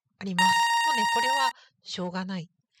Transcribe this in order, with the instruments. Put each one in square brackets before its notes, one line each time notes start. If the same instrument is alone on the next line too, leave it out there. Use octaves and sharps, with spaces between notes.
[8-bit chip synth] A#5